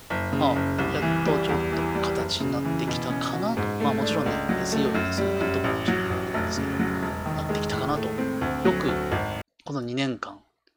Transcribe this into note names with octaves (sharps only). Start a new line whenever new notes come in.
F#1
C#3
F#1
C2
E3
G3
E2
E3
G3
F#1
C#3
E3
B2
C#4
F#4
G#2
A3
D4
C#2
F#3
A3
F#2
G3
F#2
A1
F#3
A1
F1
C#3
F#3
E1
D#3
G#3
A2
A3
C4
D2
F#3
D2
G#1